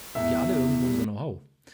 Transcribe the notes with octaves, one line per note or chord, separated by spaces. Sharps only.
E2 E5
E2
G3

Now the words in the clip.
wir alle irgendwo unser Know-how,